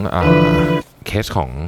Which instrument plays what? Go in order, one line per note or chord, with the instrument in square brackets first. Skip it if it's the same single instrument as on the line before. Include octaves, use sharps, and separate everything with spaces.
[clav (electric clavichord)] D3 E3 F3 [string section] B4